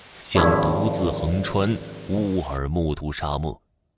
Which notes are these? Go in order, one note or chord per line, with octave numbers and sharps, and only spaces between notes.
G#1 G2 F3 E4 C#5